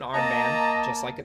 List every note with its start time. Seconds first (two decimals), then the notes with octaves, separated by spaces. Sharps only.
0.14 A#3 D#5 A5 A#5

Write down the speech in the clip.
armband, just like in